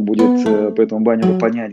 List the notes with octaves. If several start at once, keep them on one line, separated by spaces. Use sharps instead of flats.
B3
A3
F#3